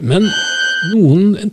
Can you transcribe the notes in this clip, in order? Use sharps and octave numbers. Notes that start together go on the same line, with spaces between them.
F#6 G6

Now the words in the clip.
men noen,